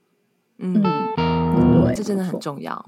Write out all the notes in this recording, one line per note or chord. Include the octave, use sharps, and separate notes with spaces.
A4
E2 A#4
D#1 B2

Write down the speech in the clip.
嗯。嗯对，这真的很重要。